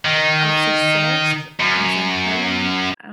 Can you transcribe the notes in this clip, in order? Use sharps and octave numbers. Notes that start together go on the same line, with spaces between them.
D#3
F#2